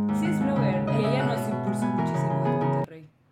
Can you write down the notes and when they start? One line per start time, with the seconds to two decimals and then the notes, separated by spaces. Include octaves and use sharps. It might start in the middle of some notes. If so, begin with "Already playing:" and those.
Already playing: G#2 G#3
0.08 D#2
0.25 D#3 F#5
0.41 D#2
0.56 C#3
0.73 C#3
0.87 C#3 D#5
1.04 C#3 E5
1.19 B2 F#5
1.35 B2
1.51 B2
1.67 G#3
1.82 B3 G#5
1.98 E3 A#4
2.14 C#3
2.30 C#3
2.45 B3 G#4
2.61 C#3 A#4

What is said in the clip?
Sí, es blogger. De y ella nos impulsó muchísimo en Monterrey.